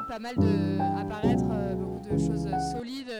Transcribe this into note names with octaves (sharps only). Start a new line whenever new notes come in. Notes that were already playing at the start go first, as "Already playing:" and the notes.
Already playing: E6
G2 E3
G5
C#2 B2 F#3
C#2 C#3 E3
F#5